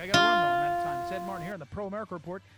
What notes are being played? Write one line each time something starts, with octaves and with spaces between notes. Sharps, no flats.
F4